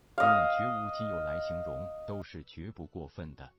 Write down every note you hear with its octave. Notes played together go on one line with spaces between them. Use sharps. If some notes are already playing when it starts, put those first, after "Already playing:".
D#5 F5